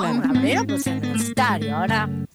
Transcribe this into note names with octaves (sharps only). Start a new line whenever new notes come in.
C4
G#2 B3
C4
C#4
G#2 C4
B3
A3
A#3
G#2 A3
G#3
A3
F#2 C#3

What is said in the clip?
Un obrero producía un universitario. Ahora